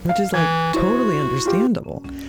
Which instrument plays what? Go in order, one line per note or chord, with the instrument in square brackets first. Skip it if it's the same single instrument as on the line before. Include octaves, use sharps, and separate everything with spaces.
[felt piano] F5
[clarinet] E3 [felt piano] G#6
[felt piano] E4 C5 [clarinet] F#4
[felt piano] F4 G4